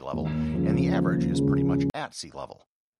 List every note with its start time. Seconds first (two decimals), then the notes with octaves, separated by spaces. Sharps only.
0.13 D#2
0.54 C#3 F3
0.93 D#2
1.34 C#3 F3